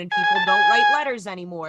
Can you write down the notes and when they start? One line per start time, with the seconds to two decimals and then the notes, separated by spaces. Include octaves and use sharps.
0.12 G#5
0.23 G#5
0.35 A5
0.47 G#5